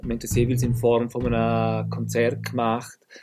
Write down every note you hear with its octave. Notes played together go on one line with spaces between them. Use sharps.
G#3
G#2 B2
A#2
A2 E3